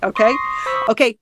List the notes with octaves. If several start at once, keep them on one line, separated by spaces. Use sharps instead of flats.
C6 C#6 D#6 A#6 C7
C5 B5 C#6 D#6 E6 B6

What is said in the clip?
Okay. Okay.